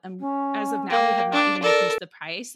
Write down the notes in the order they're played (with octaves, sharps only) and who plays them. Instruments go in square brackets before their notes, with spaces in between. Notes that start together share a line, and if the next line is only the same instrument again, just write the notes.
[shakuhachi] C#4
[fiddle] A#3 [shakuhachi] G5
[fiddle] D4
[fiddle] A4 A#4 [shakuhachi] D5